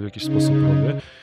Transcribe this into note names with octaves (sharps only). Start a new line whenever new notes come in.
C#3 D#4